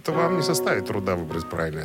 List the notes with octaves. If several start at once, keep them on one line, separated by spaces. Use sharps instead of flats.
B2 F#3 C#4
D#4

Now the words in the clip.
то вам не составит труда выбрать правильный